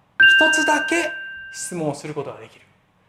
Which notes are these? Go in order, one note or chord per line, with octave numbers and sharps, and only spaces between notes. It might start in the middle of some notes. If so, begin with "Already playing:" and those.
G6 F7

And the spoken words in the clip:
一つだけ質問をすることができる。